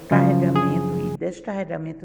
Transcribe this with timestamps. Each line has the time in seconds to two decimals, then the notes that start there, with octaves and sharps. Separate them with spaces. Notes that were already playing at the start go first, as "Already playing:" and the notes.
0.11 F#2 C#3 F3
0.55 G#4